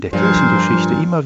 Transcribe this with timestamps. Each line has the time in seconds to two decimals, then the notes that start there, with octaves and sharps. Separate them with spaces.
0.13 G2 A#2 F3 C5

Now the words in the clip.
der Kirchengeschichte immer